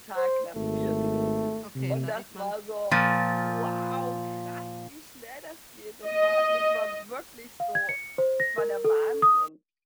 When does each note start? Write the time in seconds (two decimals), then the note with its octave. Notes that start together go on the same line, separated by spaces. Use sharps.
0.17 C5
0.56 G#1 A3
1.75 C3
2.91 A#2 F3
6.07 D#5
7.60 F5
7.75 G#6
7.89 C#7
8.18 C5
8.40 A#6
8.58 A#4
8.84 A4
9.22 D#6